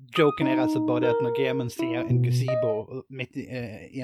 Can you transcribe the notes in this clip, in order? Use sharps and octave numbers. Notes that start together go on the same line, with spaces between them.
D#6
D#4
A#4
E4
B2
D#5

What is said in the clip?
joken er altså bare det at når gamen sier en gazebo midt i, uh, i